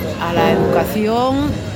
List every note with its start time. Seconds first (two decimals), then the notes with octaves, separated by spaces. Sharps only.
0.37 G#1 D2 A#2 G3
0.67 C3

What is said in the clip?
a la educación